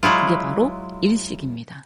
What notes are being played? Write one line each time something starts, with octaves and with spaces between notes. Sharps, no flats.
F#3 G#3 E4 F4